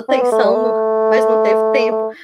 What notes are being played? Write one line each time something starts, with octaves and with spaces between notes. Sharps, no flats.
C4
B3
A3
G3
A3
A3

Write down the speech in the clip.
atenção no, mas não teve tempo